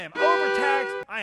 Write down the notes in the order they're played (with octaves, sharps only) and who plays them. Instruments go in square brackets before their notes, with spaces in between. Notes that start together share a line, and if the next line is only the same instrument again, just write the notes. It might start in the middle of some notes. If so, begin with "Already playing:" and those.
[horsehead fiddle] G4 B4